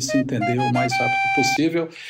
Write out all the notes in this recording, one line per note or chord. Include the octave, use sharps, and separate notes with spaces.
D#5
F5
G#5
F5
G5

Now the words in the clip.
se entender o mais rápido possível